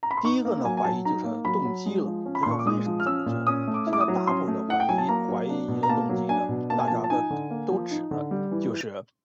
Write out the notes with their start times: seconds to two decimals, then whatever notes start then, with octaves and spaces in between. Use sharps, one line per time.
0.03 A#5
0.11 B5
0.17 C6
0.24 D#4 C#6
0.45 A#3
0.64 F#3 G#5
0.77 G#5
0.84 F#3 A5
1.05 D#4 A#5
1.25 A#3
1.45 F#3 B5
1.65 F#3
1.86 G#3
2.06 F3
2.26 C#4
2.35 B5
2.43 C6
2.46 A#2 C#6
2.59 D6
2.66 G#3 D#6
2.86 F3
3.00 F6
3.06 C#4 E6
3.26 A#2
3.47 C#4 D#6
3.67 A3
3.74 D6
3.87 E4
3.93 D6
4.01 D#6
4.08 F#3
4.27 C#4 C6
4.48 A3
4.68 E4 F#5
4.80 G5
4.89 F#3 G#5
4.98 A5
5.09 A#3 A#5
5.29 F#3
5.49 D4
5.68 B2
5.83 A#5
5.89 A#3 A5
6.09 F#3
6.29 D4 G#5
6.49 B2
6.70 A#3 A5
6.79 G#5
6.88 A5
6.90 F3
7.04 A5
7.10 D#4 G#5
7.30 D3
7.51 A#3
7.70 F3
7.91 D#4
8.11 D3
8.31 G3
8.51 E3